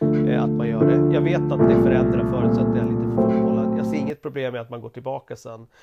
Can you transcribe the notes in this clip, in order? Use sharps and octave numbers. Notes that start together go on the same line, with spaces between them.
D2 D3 F3 A3
D2 D3 F3 A3
C2 A#2 F3 A3
C2 A#2 F3 A3
A2 F#3 A3 C4